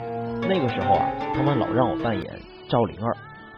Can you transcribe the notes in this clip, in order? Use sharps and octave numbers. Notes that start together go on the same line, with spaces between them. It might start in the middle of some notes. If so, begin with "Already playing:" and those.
Already playing: A#2 A#3
C#4
C4
B3
C3 C4
C#3 C#4
D3 D4
D#3 D#4
E3 E4
D#3 D#4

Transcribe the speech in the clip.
那个时候啊，他们老让我扮演赵灵儿，